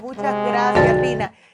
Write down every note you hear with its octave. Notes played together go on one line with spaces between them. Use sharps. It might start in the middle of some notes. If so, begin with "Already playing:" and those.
C3 G#3
B1 F2 D3 F#4 D5 A5 A6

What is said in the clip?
Muchas gracias, Rina.